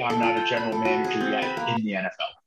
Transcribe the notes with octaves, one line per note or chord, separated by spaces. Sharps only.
A4
F4
G5
B5
A4
F#4
G#4
C4
B4
A#3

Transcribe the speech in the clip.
I'm not a general manager yet in the NFL.